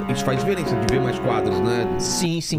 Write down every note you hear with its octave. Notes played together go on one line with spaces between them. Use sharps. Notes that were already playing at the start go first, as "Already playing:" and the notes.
Already playing: C#2 G3
C#3
C#2
F#3 E4
F#4
C#2
F#4
C#3
F#4
B2
F#3
B2